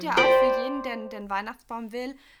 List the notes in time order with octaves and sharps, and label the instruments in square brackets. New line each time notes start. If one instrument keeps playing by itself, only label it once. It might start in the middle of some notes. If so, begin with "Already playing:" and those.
[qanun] C5 D5 G5 B5